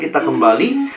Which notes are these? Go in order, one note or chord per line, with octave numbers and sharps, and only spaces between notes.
E4
E4
B3
C#4